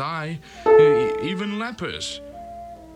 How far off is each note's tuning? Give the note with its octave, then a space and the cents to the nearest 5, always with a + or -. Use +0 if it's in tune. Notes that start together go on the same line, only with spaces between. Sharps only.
A4 -15